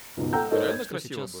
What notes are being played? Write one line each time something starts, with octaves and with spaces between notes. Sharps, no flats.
C#2 G#2 B2
A4 F#5 G5 A#5 E6 G6
D#4 A4 A#4 C5 C#5 D#5
G#6